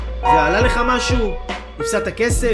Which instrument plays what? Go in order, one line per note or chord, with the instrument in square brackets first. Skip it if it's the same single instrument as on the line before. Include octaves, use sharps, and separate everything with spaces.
[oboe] C#4 [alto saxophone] B4 [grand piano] F#5 A#5 B5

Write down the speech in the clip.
זה עלה לך משהו? הפסדת כסף?